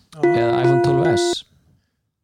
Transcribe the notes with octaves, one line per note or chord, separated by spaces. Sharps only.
F4
F4
F4